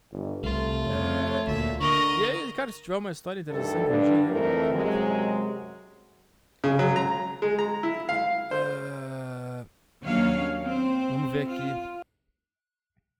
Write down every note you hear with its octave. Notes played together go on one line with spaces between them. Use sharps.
G1
C2 A3 F4
F2 C#5
D2 A#2 E5
D3 A#4 D#5 C#6
D2 G2 D#3 A4
G2 D3 D4
F2 E3 A3 C4 A#4
F#2 C3 F#3 G#3
C#3
F#3
A#5
G#3
A#5
E4
F5
C5
D#2 F#3 C#4 D4 C#5 F5
C4 C5
F4